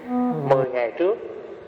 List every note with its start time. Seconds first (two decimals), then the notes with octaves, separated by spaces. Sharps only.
0.03 B3
0.32 D#3
0.40 C#3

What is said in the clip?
10 ngày trước,